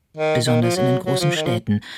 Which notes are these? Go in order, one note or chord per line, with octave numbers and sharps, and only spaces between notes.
D#3
D#3
F3
F#3
F#3
F3
D#3
F3